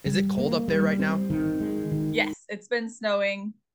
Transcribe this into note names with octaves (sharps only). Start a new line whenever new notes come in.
G3
A#3
G3
C4
D#3
G#3
D#3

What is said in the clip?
Is it cold up there right now? Yes, it's been snowing